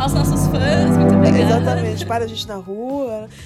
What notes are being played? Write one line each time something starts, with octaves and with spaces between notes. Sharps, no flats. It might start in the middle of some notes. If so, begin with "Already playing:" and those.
Already playing: G1 F#2 D#3
G2 E3 G3 B3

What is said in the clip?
Aos nossos fãs, muito obrigada. Exatamente, para a gente na rua.